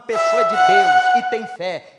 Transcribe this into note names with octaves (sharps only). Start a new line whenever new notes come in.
E5
F#5